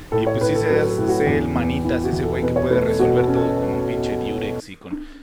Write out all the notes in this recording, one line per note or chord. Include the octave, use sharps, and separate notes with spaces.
A2 A4
C#5
A2 B4
A4
F#3 B4
A4
A2
F#4
E2
E2
E3 E4
F#4
E2
A4
B2 B4
C#5
A3 B4
A4
B2 F#4
A4
C#4
A4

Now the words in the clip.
y pues sí seas, sé el manitas, ese güey que puede resolver todo con un pinche Durex y con